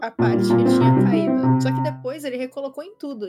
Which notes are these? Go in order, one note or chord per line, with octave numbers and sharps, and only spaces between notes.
A#2
G3
A#2
C4
C3
G3
E4
C4
C3